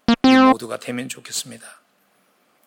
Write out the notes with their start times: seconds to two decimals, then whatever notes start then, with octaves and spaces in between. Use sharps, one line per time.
0.08 A#3
0.24 C4